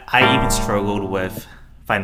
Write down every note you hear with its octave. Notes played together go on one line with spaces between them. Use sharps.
A2 G3 A#4 D5 F5 A5